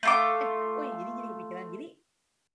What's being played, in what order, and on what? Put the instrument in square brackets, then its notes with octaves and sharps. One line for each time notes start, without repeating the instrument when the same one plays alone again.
[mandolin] A3 F4 D6